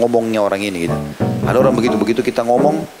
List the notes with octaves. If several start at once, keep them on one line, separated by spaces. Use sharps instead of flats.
D2 D3 A3 C#5 D5 G5
G#2 B2 F#3 A#3
C#2 B2
C#2 D3 A3 C4 E4
A3 D#4 F#4
E3 G3 G#3 C#4 D4 A#4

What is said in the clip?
ngomongnya orang ini gitu. Ada orang begitu, begitu kita ngomong,